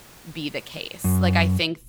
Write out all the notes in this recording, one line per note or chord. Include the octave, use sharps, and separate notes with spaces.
F#2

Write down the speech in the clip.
be the case. Like I think